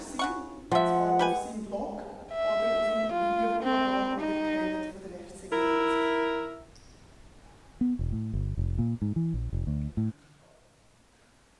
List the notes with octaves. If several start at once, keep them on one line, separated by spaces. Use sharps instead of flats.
C#3 F#5 C#6
F3 F4 E5 F#5
G4 B4 G#5
E5
F4
C4
D#4
E4 A#4 E5
B3
E1
A2
G1
F1
A#2
G#2
E3
A#1
F1
D2
A2